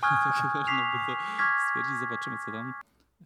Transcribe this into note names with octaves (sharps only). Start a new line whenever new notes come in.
G#5 C#6 D#6 F6 F#6 G#6
C#6 D6 B6 C7 F7
C#6 D6 F6 G#6 A#6 B6